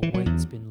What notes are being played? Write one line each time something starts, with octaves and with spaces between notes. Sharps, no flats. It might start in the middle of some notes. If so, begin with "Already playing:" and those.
E3
F#3
E2